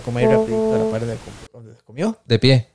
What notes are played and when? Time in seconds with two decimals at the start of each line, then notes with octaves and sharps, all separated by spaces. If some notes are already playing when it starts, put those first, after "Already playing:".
0.21 A3
0.50 A3